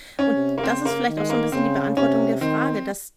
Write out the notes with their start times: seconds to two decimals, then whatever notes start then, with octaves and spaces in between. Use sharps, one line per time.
0.19 C#4
0.34 C3
0.58 A#3
0.63 C#3 C4
0.85 A#3
1.07 D#3
1.17 G#3
1.30 A#3
1.52 C#3 C4
1.97 C3 C#4
2.41 D#3 C4